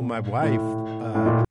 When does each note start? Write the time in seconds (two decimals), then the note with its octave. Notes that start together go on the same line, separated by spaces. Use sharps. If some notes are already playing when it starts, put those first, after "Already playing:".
Already playing: A#2
0.42 A2
1.15 A2
1.26 A#2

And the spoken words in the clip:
My wife, uh,